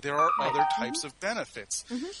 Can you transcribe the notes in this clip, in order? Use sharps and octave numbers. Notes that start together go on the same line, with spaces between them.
D6
D#6
A#5
A#5
G5